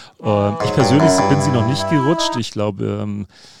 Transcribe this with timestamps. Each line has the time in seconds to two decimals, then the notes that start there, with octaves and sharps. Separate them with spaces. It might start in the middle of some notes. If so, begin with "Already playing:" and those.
0.22 E3
0.60 G#2 F#3
0.80 G2
0.99 F#2 E4
1.18 G2
1.38 E4
1.78 E4
2.17 D#4